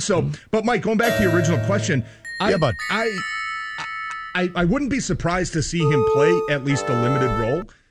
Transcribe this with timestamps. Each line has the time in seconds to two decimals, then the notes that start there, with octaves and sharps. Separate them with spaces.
1.03 D#2 A2 D#4 A#4 C#5 E5
2.25 A#6
2.79 D#6 A6 B6 C#7
3.18 E6
5.81 A4 D#6
6.70 G2 A4